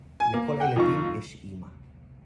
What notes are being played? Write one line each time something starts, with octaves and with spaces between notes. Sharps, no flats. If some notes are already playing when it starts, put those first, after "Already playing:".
G#5
A#3
F#5 G5
F2 D#4 F4 C#6